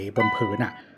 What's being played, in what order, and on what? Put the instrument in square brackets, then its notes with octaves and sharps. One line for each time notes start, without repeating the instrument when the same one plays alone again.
[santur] F#5 B5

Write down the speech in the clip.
บนพื้นอะ